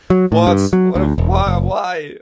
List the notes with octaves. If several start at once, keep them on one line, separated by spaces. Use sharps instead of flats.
F#3
A2
G2
F#3
D2
E1
F#1